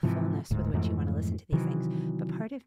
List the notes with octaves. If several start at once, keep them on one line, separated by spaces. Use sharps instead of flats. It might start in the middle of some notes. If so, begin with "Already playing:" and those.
G#2 C3 E3 F3
D1 D2 G#2
F2 G#2 E3 A3
C3 D#3 E3 F#3